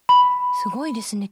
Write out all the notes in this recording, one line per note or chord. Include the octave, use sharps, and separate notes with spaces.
B5